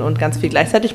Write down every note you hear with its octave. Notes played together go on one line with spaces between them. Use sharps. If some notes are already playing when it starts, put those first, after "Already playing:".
Already playing: A#2
D4
A2 B3 C#4